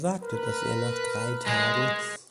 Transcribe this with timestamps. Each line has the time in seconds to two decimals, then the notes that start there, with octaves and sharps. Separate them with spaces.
0.23 A#4 B4
1.46 G#3 G#4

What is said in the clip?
sagte, dass er nach drei Tagen